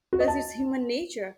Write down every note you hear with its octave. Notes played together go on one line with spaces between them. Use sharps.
F#4
D#5
A5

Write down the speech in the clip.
because it's human nature.